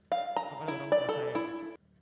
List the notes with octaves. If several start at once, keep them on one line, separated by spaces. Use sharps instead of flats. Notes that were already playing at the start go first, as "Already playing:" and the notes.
F5
A#5
E4
D5
A4
E4